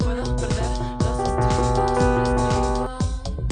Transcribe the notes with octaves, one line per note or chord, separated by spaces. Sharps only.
B3
B2
B2
B2
B2
B2
G4
B2
B2
G4
B3
B2
B2
G4